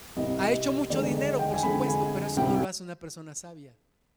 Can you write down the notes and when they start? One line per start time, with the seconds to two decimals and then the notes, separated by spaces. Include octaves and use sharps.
0.16 C2 C3 G3 D#5
0.90 D#2 D3 G#3 D5
1.14 D#5
1.39 G5
1.54 G#5
1.63 F2 D3 G#3 B5
1.88 G#5
2.37 C2 C3 G3 G5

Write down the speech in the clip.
ha hecho mucho dinero, por supuesto, pero eso no lo hace una persona sabia.